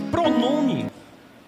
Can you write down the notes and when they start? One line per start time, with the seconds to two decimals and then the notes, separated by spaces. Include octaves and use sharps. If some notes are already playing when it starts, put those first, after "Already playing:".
Already playing: E3 G#3 C#4
0.24 B3 D#4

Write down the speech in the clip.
pronome.